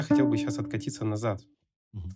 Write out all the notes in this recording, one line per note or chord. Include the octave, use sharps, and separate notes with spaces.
D4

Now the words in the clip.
хотел бы сейчас откатиться назад.